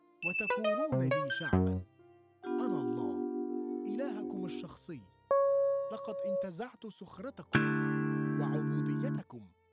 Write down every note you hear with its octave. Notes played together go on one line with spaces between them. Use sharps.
E7
B4
D#5
C3
C#5
G6
F#2
B3 D4 F4 G4 F#5
C#5
D3 A3 D4 E4 G4